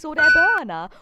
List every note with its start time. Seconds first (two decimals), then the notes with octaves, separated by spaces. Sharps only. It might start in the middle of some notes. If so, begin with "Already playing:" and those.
0.18 F#6
0.24 E7
0.29 D7